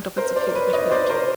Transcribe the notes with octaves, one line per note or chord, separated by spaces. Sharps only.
A#4 C5
C5 D5
B4 C#5
C#5 D#5
C5 D5
A#4 C5